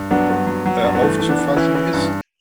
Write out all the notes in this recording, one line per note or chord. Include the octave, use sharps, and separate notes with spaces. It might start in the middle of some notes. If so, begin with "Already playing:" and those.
Already playing: G2
F#3 B3 D4
G2 B3
F#3
F#3
G2
B3
E3 A3
E3
B3 D4
E3
E3 C#4 E4
E3
G2